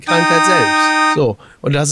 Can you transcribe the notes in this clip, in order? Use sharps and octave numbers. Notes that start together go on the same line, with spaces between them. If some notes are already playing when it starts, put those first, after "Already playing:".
D#4 G5 D#6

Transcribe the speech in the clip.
Krankheit selbst. So, und das